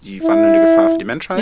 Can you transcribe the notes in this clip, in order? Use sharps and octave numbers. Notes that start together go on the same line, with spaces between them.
E4